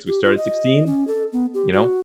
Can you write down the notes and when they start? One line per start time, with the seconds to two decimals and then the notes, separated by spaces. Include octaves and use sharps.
0.07 G4
0.24 F4
0.37 D#5
0.86 C#4
1.08 A4
1.33 B3
1.54 G4
1.73 F#4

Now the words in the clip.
So we start at 16. You know,